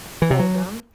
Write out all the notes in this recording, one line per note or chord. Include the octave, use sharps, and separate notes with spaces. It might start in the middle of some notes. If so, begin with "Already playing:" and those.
E3
C3
F#3